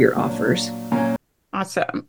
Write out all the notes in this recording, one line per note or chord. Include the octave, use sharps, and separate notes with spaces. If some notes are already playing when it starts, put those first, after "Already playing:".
Already playing: A#2 F#3 A#3 D4
A#2 F#3 A#3 D4
A#2 F#3 A#3 C#4 G#5 A#5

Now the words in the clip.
your offers. Awesome.